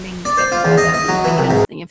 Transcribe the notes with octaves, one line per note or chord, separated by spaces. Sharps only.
D5
C5
F4
E2
D#5
D#5
F#3
E3
C2
G#2